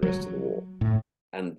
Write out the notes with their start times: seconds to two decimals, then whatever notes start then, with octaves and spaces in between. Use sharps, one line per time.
0.03 F#3
0.81 A2